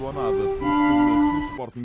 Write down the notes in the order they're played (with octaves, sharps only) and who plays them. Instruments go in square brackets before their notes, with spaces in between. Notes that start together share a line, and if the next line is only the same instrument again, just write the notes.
[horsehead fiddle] G4
[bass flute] D4 [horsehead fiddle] F5 B5
[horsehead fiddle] B5